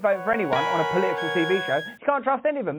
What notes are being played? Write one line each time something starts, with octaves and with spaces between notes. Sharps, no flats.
B4 C#5 F#5
A#4 G#5 B5
G#6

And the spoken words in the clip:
voting for anyone on a political TV show. You can't trust any of them.